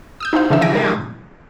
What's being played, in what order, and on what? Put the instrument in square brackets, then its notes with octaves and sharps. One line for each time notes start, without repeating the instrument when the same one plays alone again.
[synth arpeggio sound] D#6 E6 G6
D#4 E4 G#4 C5 F5
C#3 E3 D4 E5 E6
E5 G#5 G#6 A#6 D7
G4 A#4